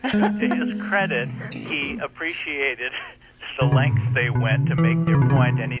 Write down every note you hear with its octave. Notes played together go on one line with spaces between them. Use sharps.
G#3
B3
G#3
E3
C#3
B2
C#3
C#3
B2
G#2
B2
C#3
B2
C#3
E3
E3
E3
C#3
B2
C#3
B2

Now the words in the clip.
you know, to his credit, he appreciated the lengths they went to make their point, and he